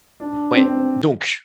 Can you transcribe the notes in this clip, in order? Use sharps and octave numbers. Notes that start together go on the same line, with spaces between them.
D4
C4